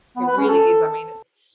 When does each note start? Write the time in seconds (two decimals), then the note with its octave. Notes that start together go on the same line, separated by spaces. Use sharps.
0.16 B3
0.27 B4
0.37 C#4
0.48 A4